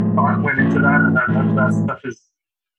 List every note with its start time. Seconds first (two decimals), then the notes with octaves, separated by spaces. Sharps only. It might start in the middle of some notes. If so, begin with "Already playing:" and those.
Already playing: A2 F3 G#3
0.58 G#2 E3 A3 C#4 F4
1.28 A2 E3 G#3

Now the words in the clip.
thought went into that, and that none of that stuff is